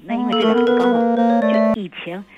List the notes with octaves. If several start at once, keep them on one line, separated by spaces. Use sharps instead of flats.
A#3
B3
A#3 A4
A3 A#4
B3 A#4
B3 B4
B3 B4
A#3
B4
A#3 C5
C#5
A3 D5
E5